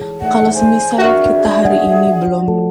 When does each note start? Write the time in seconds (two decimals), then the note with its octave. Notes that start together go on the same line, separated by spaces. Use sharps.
0.20 G#2 D3 A3 F#5
0.55 C5 G#5
0.98 F2 D4 F#4 A#4 E5
1.39 G#4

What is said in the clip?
Kalau semisal kita hari ini belum